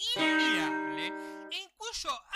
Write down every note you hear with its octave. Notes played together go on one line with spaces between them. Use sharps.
G3 D#4